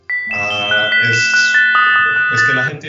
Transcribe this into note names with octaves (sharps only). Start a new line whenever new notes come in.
B6
E7
G7
F#6
B6
E7
F#6
A6
D#6
D#6
F#6
A6